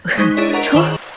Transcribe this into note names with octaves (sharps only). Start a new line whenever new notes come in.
G#3 D#4 C5 C#6 F#6 B6
D4 E4 G#4 C#5 D#5
A#4 F#5 A#5 C#6 D7 F7
D#3 C5 G#5 C#6 E7 F#7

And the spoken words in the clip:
ちょ